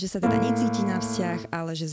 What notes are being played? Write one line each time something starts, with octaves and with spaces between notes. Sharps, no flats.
A2 A#3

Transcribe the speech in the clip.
že sa teda necíti na vzťah, ale že